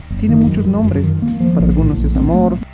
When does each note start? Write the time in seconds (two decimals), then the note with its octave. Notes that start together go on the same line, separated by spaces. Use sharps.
0.10 F#1
0.29 D#3
0.47 F#2
0.66 F#2
0.85 F#2
1.03 D#3
1.22 A#3
1.40 F3
1.60 A#1
1.78 A2
1.97 A#1
2.15 C4
2.34 A3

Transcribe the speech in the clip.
tiene muchos nombres. Para algunos es amor,